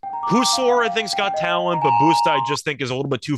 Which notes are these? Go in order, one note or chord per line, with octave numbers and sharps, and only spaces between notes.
G5
A#5
D6
G5
F5
G5
F5
G5
G5
D#5
A#5
G#5
A#5
C6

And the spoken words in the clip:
Husler, I think's got talent, but Busta, I just think is a little bit too